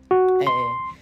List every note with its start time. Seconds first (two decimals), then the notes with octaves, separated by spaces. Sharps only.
0.11 F#4
0.47 C6